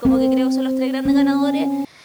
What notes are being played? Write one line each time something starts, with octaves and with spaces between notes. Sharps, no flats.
C4
C#4